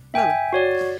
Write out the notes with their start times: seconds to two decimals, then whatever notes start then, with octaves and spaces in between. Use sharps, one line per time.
0.14 E5 G5 G#5
0.53 F#4 C#5 D5